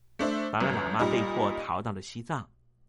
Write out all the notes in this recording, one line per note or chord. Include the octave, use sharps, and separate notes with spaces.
A3 D4 C5 E5
G1 F#2
A#2 G3 D#4